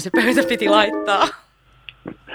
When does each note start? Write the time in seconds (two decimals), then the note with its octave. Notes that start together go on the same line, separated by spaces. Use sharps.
0.14 E4
0.40 C5
0.66 D#4 D#5
0.93 G#4